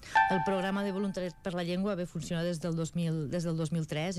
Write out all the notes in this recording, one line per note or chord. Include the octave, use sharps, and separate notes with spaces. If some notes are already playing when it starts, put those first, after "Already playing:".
G5 A5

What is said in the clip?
El programa de voluntariat per la llengua ve funcionar des del, 2000, des del 2003,